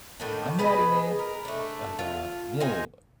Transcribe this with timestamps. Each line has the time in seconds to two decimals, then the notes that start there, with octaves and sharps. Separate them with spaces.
0.20 A2 D#3 D4
0.59 B3 G#4 B4 D#5
1.19 A#4
1.45 A3 D4
1.99 F4
2.60 C4 D#4 G#5